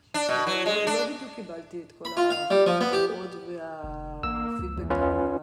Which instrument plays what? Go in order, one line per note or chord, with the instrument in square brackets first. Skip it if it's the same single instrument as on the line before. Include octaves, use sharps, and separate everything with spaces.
[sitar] D4
B2
F#3
G#3
D4
[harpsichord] B5
F4
F5
G3
F3
B3
G4
[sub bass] F1
[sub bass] A1 [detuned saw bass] A#3 [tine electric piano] E6
[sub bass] C#2
[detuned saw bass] E2
[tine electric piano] C#4 F4 B4